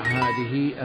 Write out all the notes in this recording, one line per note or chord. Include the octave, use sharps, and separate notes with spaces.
A#6
C#7
E7
B5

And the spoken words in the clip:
هذه